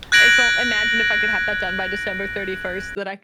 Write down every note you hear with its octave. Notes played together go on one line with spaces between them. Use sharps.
F#6 G#6 A#6 D7 F#7